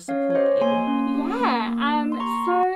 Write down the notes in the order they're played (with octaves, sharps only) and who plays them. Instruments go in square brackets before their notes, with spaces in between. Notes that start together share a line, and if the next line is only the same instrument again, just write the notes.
[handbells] C#4 C#5 F5
C#5
G4 C5 D#5
A#3 G#5 C6
C#4
G4
A#3
A#3
A#3
C6
G4 A#5 C#6
G4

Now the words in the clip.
support you. Yeah, um, so